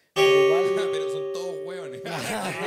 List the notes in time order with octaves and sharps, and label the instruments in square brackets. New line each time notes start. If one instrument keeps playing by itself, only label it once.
[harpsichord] G4 C#5 D#5